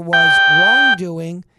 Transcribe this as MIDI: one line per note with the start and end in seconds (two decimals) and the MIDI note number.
0.13 0.94 79